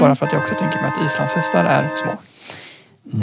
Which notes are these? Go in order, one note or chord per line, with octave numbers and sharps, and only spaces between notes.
D#4 C5 A5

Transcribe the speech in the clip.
bara för att jag också tänker mig att islandshästar är små. Mm.